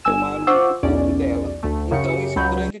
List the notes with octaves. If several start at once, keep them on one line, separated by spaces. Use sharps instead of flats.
G1 G#5 E6 E7
F4 C5 F#5 C#6 D6 E6
B1 E2 C#4 D5
D2 A3
F#2 C#3 G4 C#7
C#2 F#3 B5 G6